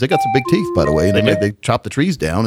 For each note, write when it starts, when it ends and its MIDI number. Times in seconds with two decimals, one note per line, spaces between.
0.11 0.38 79
0.45 0.85 65
0.86 1.44 75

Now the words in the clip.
They got some big teeth, by the way, and they, they, chop the trees down